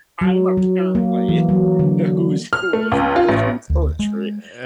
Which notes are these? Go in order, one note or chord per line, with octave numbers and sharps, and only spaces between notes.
F#3
F#3
A#3
E3
F#3
D3
F6
A3
C#2
F4
A1
D2
G#3